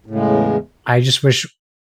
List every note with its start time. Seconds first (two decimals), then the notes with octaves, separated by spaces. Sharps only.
0.06 A2
0.11 C#3
0.15 G#3
0.20 E2